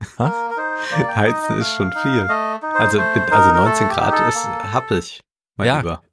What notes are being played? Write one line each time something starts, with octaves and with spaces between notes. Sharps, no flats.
A#3 A#4
A#4
D#4 C5
A#3 D5
G5
D#4 D#5
D#5
A3 F5
D#4
A3 D#5
D#4
C5
A3 C5
D#4 A#4
A#4
A3 A4
G4
D#4
A4
A#3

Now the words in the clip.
Ha? Heizen ist schon viel. Also, also 19 Grad ist happig. Ja, Lieber.